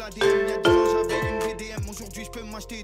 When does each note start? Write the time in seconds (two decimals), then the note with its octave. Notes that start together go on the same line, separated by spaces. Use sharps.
0.21 A3 E4 G4 A4 C5
0.65 A3 E4 F4 A4 C5
1.09 A3 E4 A4 C5